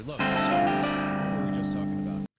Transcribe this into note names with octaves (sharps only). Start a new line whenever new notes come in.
G2 D3 A3 C4 C5
A4
F4
G4
D5